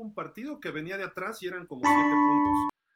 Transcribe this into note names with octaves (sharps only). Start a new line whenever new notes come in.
D4 A5 B5 C#6